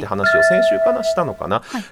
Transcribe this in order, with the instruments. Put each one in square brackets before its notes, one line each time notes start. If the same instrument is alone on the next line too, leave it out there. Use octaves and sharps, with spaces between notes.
[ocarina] E5 [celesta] F6 A6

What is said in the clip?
って話を先週かなしたのかな、はい。